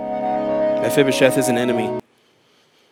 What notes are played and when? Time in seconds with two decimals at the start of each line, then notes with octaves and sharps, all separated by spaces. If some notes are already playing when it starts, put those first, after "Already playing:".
Already playing: C#3 G#3 B3 D#4
0.10 F#5
0.22 F#5
0.34 D#5
0.46 C#5
0.60 D#5
1.10 C#5
1.25 D#5
1.42 F#5
1.59 B2 A3 D#4 E5
1.75 F#5